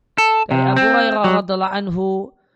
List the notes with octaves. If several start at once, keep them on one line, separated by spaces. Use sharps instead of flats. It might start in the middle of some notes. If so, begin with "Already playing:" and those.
A4
C3
C4
F#3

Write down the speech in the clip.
Dari Abu Hurairah radhiallahu anhu